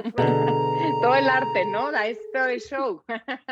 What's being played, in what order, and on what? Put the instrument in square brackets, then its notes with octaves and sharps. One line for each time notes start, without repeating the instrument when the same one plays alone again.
[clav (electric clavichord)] B2 D3 [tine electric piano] G#4 A4 [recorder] A#5